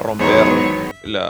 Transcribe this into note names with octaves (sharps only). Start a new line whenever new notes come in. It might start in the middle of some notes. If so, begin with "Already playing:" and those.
E2 G#2 D#3 F#3 B3 C5 C#5 A#5